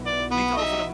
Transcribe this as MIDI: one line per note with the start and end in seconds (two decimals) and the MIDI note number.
0.06 0.23 74
0.31 0.52 59
0.57 0.83 63
0.57 0.83 76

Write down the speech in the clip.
Niet over een